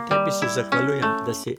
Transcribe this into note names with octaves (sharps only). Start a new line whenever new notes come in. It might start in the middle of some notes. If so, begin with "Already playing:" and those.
Already playing: A#3
G3
E4
C#4
A3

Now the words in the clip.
tebi se zahvaljujem, da si